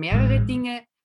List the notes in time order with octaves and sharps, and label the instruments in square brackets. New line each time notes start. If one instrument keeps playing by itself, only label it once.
[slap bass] A1 A2 G#3